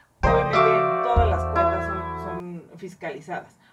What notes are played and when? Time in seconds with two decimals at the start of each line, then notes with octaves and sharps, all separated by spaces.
0.23 C#3 F3 C5 D5 D#5 G5 C6
0.53 A3 F#4 D5 E5 F5 D6
1.16 E2
1.56 E4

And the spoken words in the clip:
Obviamente todas las cuentas son, son fiscalizadas.